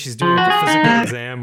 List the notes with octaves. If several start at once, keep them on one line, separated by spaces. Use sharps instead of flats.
F3
F#4
G#4
D#4
A#3